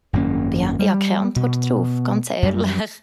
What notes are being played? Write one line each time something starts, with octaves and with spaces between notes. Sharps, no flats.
G#1 F#2 A#3 C#4
G3
B2
F#2 G3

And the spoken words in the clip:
ja, ich habe keine Antwort darauf, ganz ehrlich.